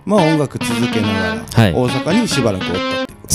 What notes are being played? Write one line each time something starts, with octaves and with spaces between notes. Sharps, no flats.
D4
B3
A#3
B3
A#3
A3
C#4
D4
C#4
B3
C4